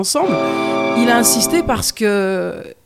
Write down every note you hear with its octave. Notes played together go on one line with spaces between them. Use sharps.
C3 E3 A3 E4 F#4 C#5 D6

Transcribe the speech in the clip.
ensemble. Il a insisté parce que